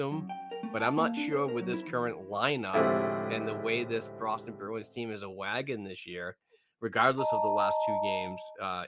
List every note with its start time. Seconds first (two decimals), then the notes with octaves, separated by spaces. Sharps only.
0.11 F#2
0.29 G5
0.51 A#4
0.63 A3
0.80 A5
0.97 A#3
1.17 D4
1.32 C5
1.48 A#4
1.61 F#3
1.74 E4
1.87 E3
2.74 D2 A2 C3 F3 G#3 A3
7.17 D#5 A5 A#5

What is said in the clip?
him. But I'm not sure with this current lineup and the way this Boston Bruins team is a wagon this year, regardless of the last two games uh,